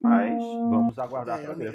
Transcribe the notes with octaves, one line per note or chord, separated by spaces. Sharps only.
A#3